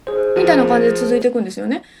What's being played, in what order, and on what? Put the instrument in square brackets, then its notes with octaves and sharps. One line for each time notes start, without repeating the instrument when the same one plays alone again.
[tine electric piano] G#4 C5
[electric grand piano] F3 A#4 D#7